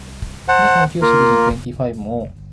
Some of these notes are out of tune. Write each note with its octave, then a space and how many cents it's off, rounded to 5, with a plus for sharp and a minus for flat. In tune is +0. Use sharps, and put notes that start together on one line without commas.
C5 +20 F#5 +0 A5 +30
A#3 +0 F4 +0 A#4 +0